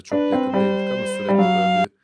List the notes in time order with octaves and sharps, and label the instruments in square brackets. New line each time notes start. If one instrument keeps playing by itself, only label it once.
[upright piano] D4 [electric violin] B4
[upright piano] C4
[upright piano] G3 [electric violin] C5
[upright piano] G3
[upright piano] F#3 [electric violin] F5